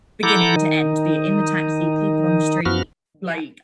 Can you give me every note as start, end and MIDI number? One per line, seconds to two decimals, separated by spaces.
0.23 0.55 64
0.23 0.55 69
0.23 0.55 78
0.23 0.55 82
0.23 0.55 86
0.23 0.55 91
0.56 2.60 51
0.56 2.60 63
2.66 2.83 42
2.66 2.83 53
2.66 2.83 59
2.66 2.83 66
2.66 2.83 89